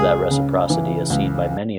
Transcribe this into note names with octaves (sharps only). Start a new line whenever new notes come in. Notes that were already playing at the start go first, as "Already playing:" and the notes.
Already playing: C#2 G#4
C#3
E3
C#2